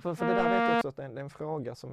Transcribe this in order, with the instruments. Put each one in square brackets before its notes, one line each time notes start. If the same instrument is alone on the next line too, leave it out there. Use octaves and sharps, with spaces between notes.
[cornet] A#3